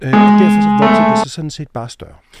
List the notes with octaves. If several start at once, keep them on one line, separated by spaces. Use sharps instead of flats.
G#3
A3